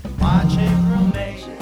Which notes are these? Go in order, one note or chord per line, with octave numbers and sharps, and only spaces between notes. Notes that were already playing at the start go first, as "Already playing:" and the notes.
C#2 C#3 F#3
F3
D#3
F3
F#3